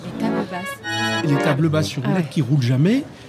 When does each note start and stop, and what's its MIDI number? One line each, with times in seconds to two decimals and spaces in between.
0.11 0.40 52
0.11 0.40 54
0.11 0.40 57
0.11 0.40 61
0.47 0.73 73
0.83 1.20 45
0.83 1.20 64
0.83 1.20 80
0.83 1.20 90
0.83 1.20 94
1.21 1.51 55
1.21 1.51 62
1.21 1.51 65
1.21 1.51 70
1.21 1.51 73
1.54 1.84 43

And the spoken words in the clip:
Les tables basses. Ça, les tables basses sur ah roulettes qui roulent jamais,